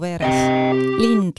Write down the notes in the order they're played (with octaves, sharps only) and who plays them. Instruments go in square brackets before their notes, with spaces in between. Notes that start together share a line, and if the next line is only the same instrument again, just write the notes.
[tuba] C3 [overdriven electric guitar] D#5 G5
[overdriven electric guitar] G4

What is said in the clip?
veeres lind